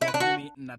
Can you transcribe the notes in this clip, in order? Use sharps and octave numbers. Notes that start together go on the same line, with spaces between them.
E4
B4
D4
F#4